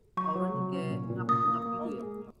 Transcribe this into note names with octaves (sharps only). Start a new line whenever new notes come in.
F#3 C#6
F#3
C3
C#4
A#2
A#2
A#3 D#6
A#3
A#3
G#3
G#4